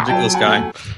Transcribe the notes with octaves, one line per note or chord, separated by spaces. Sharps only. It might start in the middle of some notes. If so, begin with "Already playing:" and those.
F#3 G5 A5
F#5 G#5
A3